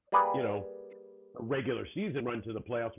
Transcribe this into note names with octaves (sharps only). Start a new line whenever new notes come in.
G3 A#3 G#4 B4 D5